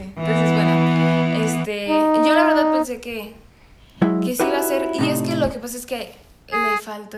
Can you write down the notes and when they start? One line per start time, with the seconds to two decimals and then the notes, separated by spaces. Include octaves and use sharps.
0.20 E3 B3
1.89 D#4
4.02 F#3 G#3 E4
4.40 D#4 E4 F#4 G4 B4
4.99 A2 C3 D#4
6.53 G#4